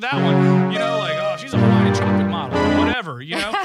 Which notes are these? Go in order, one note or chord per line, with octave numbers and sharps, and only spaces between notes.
C#3 F#3
D#5
G2 A#2 G3
F2 G#3 D4 B5